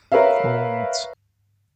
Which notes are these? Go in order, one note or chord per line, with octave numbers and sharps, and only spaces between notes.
A#4 B4 C#5 E5 F5